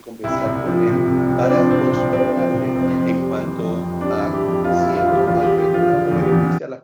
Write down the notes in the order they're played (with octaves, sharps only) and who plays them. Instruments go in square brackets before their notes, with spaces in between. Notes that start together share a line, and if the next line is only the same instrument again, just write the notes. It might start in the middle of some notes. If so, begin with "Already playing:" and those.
[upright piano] C2 E4
C2
F3
C3
C2
C2
C4
F3 D4
C3 C4
C2
C2 C4
F3
C3
F2 C4
F2
G3
E3
F2
F2
G3 D4
E4
E3
G4
F2 G4
F2 F4
E4
G3
F4
E3
G4
E2 F4
E2 G4
G4
F3
F4
D3
E2
G4
E2